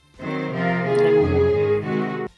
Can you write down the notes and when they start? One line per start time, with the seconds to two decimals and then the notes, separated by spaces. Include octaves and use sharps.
0.20 D#3 F#3 C4 C5
0.52 C3 F3 C4 F4 A#4
0.85 D#3 A#3 F4 G#4
1.17 F2 C3 F#3 C#4
1.50 G#2 D#3 G#3
1.83 C3 D#3 G#3 C4 F#4